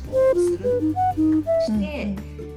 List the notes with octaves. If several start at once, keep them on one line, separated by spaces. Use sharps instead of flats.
C5
F4
B4
D#4
F#5
D#4
E5